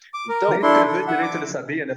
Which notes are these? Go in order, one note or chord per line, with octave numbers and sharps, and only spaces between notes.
D6
A#4
D4 E4 A4 C6
A4
E5 F#5
D6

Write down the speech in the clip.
Então, nem escrever direito ele sabia, né?